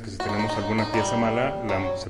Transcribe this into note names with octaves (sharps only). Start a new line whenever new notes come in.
F#4
D#4
D#4
D#4
D#4
G3
F#3